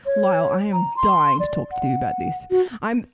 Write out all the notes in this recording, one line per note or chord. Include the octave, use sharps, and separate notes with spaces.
C#5
A#5
C6
D5
F#5
F#4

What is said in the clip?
Lyle, I am dying to talk to you about this. I'm.